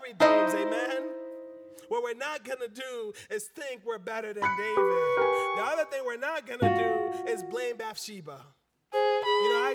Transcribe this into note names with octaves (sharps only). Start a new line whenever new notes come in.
D#4 E4 C5 D#5
B5 F#6 C#7
G4 B4 C#6
G4 A#4 G#5
F4 F#4
G#4 C5
G#4 B5